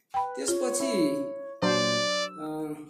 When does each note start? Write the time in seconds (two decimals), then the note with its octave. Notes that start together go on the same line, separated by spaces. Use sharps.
0.14 B4 G5 B5
0.48 F4 C#5
0.80 E4
1.63 A#2 F#3 D4 C5 D5
2.08 E6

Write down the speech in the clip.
त्यसपछि